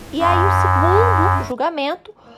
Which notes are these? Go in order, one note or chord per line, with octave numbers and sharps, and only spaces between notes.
F#2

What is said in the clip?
E aí o segundo julgamento